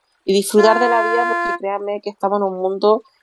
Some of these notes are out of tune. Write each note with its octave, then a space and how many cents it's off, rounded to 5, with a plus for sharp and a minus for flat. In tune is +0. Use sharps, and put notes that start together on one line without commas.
F4 -15